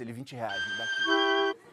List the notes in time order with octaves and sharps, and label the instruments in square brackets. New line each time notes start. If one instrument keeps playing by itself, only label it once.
[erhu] G6
[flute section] E4 G4 C#6